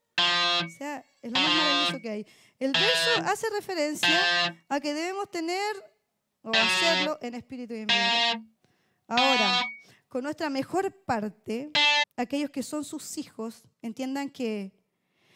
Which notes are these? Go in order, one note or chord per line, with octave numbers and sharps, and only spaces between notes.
F3
F#3
F3
E3
F3
G3
F#3
A#3
B3
D4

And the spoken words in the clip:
O sea, es lo más maravilloso que hay. El verso hace referencia a que debemos tener o hacerlo en espíritu y en verdad. Ahora, con nuestra mejor parte, aquellos que son sus hijos entiendan que